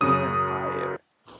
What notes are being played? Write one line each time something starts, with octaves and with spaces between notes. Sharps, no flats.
F#2 C#3 F#3 D#6